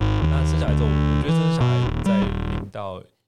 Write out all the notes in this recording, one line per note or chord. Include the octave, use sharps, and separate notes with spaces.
G#1
D#2
D2
E3
B2
D#1
G3
D#1